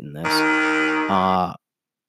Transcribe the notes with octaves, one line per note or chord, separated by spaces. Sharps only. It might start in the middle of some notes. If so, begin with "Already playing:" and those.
D#3